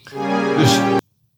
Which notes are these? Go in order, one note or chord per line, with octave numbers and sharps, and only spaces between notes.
C#3 G3 A#3 G#4 G#5
A#2 G3 C#4 G4 G5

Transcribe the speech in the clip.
Dus,